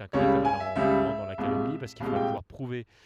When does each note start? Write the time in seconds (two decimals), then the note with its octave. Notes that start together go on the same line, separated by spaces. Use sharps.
0.13 C#2 C#3 G3 C#5
0.45 G#5
0.60 E5
0.76 C#2 C#3 G3 E5
1.38 C2 A#2 G#3
2.00 C2 A#2 G#3 F5
2.16 G5